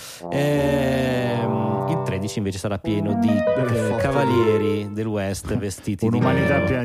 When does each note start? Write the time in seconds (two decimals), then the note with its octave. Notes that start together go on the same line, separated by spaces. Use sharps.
0.21 F2
0.52 D#2 D4
0.90 G2
1.21 C3
2.84 E3
3.08 A#3
3.28 D#5
3.47 B4
3.63 D5
3.82 B4
3.98 C#5
4.15 A#4
4.30 F4
4.43 A4
6.21 E3 G3 A#4 D5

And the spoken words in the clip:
Ehm, il 13 invece sarà pieno di eh, cavalieri del West vestiti di Un'umanità piena